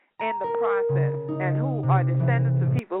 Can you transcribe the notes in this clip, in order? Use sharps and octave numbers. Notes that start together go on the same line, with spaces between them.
A#5
A#4
C#3
D#4
C3
E3
A1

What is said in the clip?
in the process and who are descendants of people